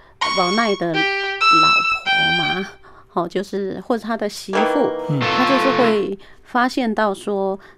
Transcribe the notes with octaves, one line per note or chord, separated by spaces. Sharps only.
C#6
G4
E6
G5
D#3 E3 A#3
A3 F4 A4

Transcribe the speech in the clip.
呃宝奈的老婆嘛，好，就是或者他的媳妇，嗯，他就是会发现到说，